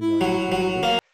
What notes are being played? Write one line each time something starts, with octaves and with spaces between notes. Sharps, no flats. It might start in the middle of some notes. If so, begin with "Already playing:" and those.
Already playing: E4
F#3
F#3
A#3